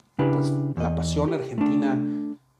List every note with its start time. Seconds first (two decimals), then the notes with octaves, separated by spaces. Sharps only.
0.19 C#3 D4 E4 G4 B4
0.77 E2 D#5
1.28 G4
1.58 A3 D4